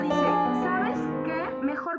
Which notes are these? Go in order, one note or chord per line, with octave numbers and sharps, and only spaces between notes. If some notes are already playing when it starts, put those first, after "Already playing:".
Already playing: F3 G#3 C4
D4
G#4
B3
B3
G#3
D#3
C4
C4
C4
C4